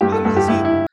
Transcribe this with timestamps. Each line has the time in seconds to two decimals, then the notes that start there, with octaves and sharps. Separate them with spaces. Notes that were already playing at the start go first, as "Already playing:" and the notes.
0.01 G2 G4
0.12 A4
0.25 G2 A4
0.37 G4
0.48 G2 E4
0.65 E4